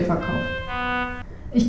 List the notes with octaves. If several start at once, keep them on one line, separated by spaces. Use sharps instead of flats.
C5
B3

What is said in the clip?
verkauft. Ich